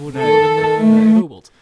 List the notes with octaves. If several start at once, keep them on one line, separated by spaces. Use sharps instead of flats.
A4
A3